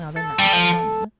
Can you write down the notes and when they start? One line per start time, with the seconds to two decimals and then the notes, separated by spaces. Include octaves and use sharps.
0.16 A4
0.39 G3
0.53 F3